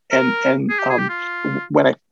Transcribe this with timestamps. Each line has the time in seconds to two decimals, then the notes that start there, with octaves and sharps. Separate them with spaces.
0.11 A#4
0.69 G#4
0.79 G4
0.90 G#4
0.99 G4
1.09 F4